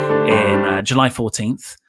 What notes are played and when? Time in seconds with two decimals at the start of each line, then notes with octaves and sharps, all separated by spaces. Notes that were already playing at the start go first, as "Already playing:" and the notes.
Already playing: D3 G4 C5
0.09 A3 D4
0.30 G2 G4 C5
0.51 G3 D4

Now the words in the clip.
in uh, July 14th.